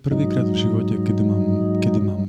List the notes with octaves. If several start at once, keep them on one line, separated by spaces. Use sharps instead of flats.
G#2 F#3 D#4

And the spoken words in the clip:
prvýkrát v živote, kedy mám, kedy mám